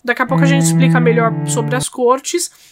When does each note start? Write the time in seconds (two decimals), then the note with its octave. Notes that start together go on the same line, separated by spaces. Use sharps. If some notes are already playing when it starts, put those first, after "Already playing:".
0.28 E3
0.73 E3
1.18 D3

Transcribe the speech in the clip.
Daqui a pouco a gente explica melhor sobre as cortes,